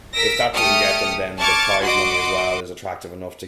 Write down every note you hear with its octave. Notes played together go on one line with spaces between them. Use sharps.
A#4 E6 A#6 B6 D7
A3 G4 D#6 F6 C#7
A5 C#6 D6 F6 G#6 A6
F#4 D#5 C6 D6